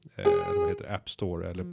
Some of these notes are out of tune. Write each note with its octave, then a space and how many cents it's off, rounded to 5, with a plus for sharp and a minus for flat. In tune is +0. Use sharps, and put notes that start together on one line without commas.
G#4 -25